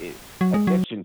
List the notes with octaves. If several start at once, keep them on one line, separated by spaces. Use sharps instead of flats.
F#3
G#3
F#3